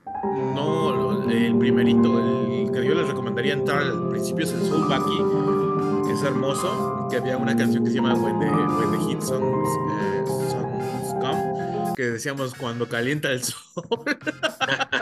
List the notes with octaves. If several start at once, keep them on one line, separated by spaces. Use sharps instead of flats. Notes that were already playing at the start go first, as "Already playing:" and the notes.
G5
G#5
G3 A#5
C3
C3
G3 C6
G3
C3
G3
A#2
A#2
G3
G3
A#2
G3 C6
C3
C3
G3
G3
C3
G3 C6
C3
C3
G3
G3
C3
D#6
F3 D6
G#3
C3
C3
F3
G#3
G3
D3 D#6
D6
D3 D#6
G3
G3
D3 D#6
G3 D6
D3
D3
G3 C6
G3
D3
G3 D6
C3 D#6
C6
C3 D6
G3 F5
G3
C3
G#3 G5
A#2
A#2
G#3
G#3
A#2 A#5
F3 G#5
G#3
D3
D#6
D3 D6
F3
G#3
D#3
G#3
C3
C3 A#5
D#3 C6
A#5
G#3
D#3
G3
C3
C3 G#5
D#3
G#5
G3
G#5
G3 G5
C3
G#5
C3
F5
G3 G5
G3
C3
F3 F5
G5
G#3 F5